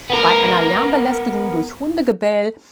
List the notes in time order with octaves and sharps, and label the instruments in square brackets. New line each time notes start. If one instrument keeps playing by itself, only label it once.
[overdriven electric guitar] B3 A#4